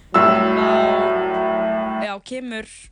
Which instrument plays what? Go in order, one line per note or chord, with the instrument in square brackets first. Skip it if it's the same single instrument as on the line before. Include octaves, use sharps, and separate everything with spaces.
[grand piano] C2 A2 E6 [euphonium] F#3